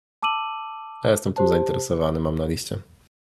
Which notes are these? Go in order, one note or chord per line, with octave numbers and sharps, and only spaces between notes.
A5 D6 E6 D#7 F#7
G4 C5 A5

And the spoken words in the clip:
Ja jestem tym zainteresowany, mam na liście.